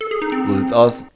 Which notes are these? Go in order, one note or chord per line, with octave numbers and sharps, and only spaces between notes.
A4
G#4
D#4
C4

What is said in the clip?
So sieht's aus.